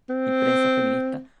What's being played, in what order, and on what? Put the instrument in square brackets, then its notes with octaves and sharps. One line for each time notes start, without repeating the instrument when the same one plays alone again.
[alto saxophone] C4